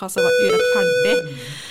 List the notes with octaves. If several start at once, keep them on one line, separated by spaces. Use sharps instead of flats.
B4
A4
B4